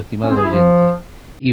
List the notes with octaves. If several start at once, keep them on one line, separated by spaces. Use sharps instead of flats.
C#4
C4
G#4
E4
F3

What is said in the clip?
estimado oyente, y